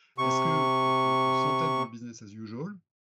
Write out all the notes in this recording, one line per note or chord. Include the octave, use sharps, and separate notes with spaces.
C3 C#6